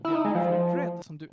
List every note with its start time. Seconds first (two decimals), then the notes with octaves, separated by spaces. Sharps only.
0.05 E4
0.15 D#4
0.25 G#3
0.35 F3